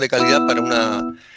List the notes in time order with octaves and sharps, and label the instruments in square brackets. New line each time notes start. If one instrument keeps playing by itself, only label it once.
[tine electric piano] B3 E4 E6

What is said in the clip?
de calidad para una